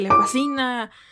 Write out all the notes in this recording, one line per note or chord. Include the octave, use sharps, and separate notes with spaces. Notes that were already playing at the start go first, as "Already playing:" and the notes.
D6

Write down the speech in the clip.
le fascina